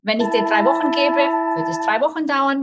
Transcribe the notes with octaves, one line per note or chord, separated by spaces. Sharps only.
E4 A5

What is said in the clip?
Wenn ich dir drei Wochen gebe, wird es drei Wochen dauern.